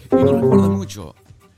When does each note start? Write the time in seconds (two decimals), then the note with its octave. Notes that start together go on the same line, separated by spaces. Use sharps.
0.12 C4
0.22 C#3
0.32 A#3
0.42 C3
0.52 G2